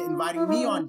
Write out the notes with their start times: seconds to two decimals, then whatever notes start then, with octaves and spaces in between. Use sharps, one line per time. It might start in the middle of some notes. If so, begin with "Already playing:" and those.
Already playing: F4
0.35 E4
0.48 D#4
0.61 C#4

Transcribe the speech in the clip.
inviting me on